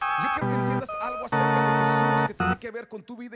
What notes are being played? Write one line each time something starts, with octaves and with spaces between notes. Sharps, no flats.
G5 G#5 C#6 D#6 E6
B2 G3
D#5
C#3 A3 A#4 D#5 F#5 A5
F2 F#3 F#5 D#6 E6